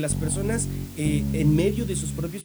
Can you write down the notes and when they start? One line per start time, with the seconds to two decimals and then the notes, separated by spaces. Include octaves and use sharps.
0.10 F#1
1.05 C#2